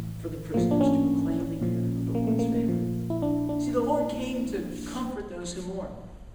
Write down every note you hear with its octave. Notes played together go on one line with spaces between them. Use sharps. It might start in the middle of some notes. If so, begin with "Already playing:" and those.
Already playing: A2 E3
A2 F3 A#3
D4
C#4
A#2 F3
A#3
A3
A#3
A#2 F3
E4
D4
D4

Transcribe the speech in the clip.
for the prisoners, to proclaim the year of the Lord's favor. See, the Lord came to comfort those who mourn.